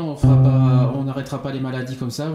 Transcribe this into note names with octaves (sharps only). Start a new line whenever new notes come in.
C3